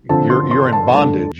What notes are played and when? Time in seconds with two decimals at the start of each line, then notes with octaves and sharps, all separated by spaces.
0.09 D3 F3 C4 A5
0.30 C6
0.51 C6
0.73 A5
0.94 G2 D3 A3 D4 A5